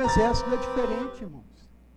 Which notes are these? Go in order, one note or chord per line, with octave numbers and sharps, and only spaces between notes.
C4 G4 B4 A#5 A6